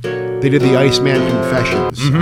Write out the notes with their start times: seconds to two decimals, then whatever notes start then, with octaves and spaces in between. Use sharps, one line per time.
0.04 D3 F#3 A#3 C#5
0.60 B2 F#3 B3
1.14 C3 F3 A3 C5
1.29 C5
1.43 C#5
1.57 C5
1.71 B2 G#3 B3 C5